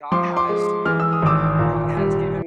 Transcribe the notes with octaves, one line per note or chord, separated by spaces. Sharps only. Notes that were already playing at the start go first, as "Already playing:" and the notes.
F3 C6 D6
C6 D6
G#3
E3 F6
E6
D#6
G#1 D6 E6
A#2
G3